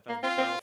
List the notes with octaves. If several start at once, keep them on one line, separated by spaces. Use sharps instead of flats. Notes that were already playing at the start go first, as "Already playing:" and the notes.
A#3
C4 F4
C4